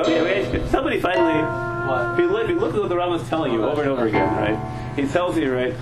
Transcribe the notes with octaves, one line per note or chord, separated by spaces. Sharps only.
E2 C3 E3 F4 D#5
F4 E5 A#5
D2 E4 A5 C7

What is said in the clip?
Okay, wait, somebody finally. What? If you look, if you look at what the Rambam is telling you oh, over and over again, right? He tells you, right?